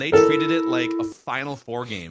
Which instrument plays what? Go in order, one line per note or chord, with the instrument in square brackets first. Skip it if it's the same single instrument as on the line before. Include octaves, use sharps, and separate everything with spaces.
[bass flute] E4 [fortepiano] A4 A#4